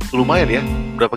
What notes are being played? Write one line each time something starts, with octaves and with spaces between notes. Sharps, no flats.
C3 A3 A#3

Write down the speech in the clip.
lumayan ya. Berapa